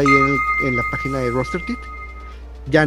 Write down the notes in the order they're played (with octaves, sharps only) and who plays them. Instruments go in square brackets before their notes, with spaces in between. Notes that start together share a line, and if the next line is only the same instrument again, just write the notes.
[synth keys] D#6 C7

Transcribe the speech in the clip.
ahí en, el- en la página de Roster Teeth. Ya